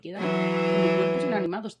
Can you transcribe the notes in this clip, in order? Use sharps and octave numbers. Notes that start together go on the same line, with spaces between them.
E3 F#3